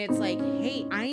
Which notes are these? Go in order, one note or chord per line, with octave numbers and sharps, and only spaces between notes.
A2 C4 D#4
C#4